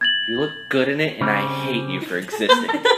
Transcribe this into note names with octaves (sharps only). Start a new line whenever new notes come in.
G#6 A6 F#7
C#3 G3 C4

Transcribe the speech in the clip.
"You look good in it, and I hate you for existing."